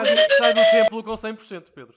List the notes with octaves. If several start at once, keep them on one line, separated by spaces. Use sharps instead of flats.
D5
D#5
C#5
D#5
E5